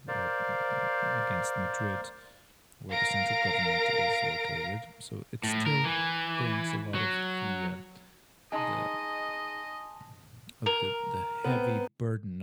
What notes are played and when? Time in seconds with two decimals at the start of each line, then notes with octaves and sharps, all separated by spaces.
0.08 A#4 C5 D5 F5
2.90 A#4 F5 A#6 D7
5.44 A2
5.66 A#4
5.85 E3
6.95 F#3
8.52 G#3 D#4 D#5 G#5 A5 C6
10.66 A#4
11.44 B3 C4 B4